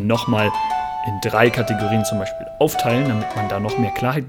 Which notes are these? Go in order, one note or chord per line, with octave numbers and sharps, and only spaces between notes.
B5 D6
A5 C6
A5 C6
F#5 A5
C5
D5
E5
F#5
E5 G5
D5 F#5
C5 E5
D5
F#4
E4
F#4
G4